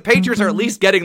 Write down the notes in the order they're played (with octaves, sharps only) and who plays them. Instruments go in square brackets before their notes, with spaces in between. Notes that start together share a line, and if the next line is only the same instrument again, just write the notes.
[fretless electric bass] F#3
B3
G#3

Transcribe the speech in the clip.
Patriots are at least getting